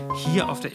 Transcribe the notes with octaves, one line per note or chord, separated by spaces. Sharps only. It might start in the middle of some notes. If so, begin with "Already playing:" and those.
Already playing: C#3
C6
B3
A#5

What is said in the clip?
hier auf der